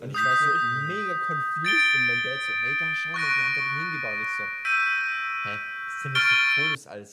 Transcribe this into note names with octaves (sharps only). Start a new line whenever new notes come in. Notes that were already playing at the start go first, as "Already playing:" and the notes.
D#6 G6 B6
A6 D7 G7
C#6 F#6 A#6 D7
E6 G6 B6 D#7
C#6 F6 A6 D7 G7